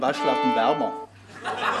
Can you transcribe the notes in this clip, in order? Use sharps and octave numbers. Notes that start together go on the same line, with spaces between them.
D4 A4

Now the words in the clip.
Waschlappen wärmer.